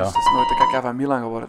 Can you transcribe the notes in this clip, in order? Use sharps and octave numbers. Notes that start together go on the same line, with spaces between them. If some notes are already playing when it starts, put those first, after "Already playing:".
A#5
B5
A#5
A#5
B5